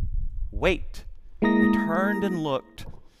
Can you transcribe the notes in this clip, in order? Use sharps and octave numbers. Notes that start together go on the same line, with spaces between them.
G#3 A#3 E4 A#5 D#6 A#6